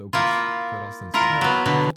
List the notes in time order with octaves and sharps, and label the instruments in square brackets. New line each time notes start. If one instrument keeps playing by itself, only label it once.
[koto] A#3 E4 F4
E4 F4 A#4 A#5
F#3 B3
B2 D3 B3